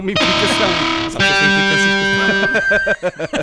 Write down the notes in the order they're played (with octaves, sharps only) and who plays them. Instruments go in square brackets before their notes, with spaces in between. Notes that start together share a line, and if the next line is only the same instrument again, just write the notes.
[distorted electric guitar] E4 D#5
[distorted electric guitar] G4 D5 [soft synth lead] G6